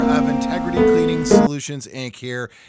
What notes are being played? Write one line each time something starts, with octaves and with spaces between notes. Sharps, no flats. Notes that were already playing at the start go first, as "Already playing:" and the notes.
Already playing: A#3 C4
A3 B3
G#3 A#3